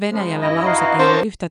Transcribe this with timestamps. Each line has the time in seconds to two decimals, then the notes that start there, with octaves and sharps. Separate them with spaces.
0.09 C#3 F3 G#3
0.40 G2 E4 D#5
0.66 D#4 F#4 F5
0.99 C#4 A#4 C5 F#5 A5 D6 E6